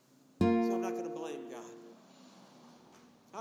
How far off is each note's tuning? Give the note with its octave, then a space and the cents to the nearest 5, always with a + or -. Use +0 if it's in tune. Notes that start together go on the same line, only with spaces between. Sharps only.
A#3 -20 F4 +5 A#4 +0